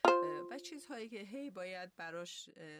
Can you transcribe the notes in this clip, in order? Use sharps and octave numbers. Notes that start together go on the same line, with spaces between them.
F4 C5